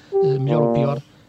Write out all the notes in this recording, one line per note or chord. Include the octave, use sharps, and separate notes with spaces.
G4
A#2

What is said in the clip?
eh, melhor ou pior.